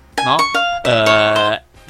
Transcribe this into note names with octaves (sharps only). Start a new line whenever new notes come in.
G#5
C#6
F5
E5
C#5
C5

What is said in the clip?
no? E